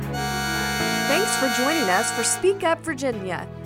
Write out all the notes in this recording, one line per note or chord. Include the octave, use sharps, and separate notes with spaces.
A#3 F#5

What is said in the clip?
Thanks for joining us for Speak Up Virginia,